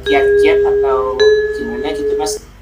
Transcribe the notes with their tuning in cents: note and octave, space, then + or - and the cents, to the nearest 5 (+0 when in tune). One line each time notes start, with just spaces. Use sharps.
G#4 -30
G#4 +40